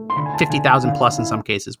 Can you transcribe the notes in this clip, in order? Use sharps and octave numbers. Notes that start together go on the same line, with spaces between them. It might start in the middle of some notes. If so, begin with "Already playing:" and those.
Already playing: A3
C6
D3 B5
G#5
A5
D3 G#5
G#5
D3 F5
E4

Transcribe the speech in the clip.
50,000 plus in some cases.